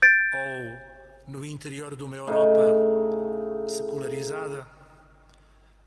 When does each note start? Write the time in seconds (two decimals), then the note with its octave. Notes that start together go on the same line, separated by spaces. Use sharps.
0.02 G6 A6 D7
2.27 A2 C#3 D#4